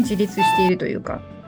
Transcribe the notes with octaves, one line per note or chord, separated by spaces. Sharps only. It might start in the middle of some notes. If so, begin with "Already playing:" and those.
A5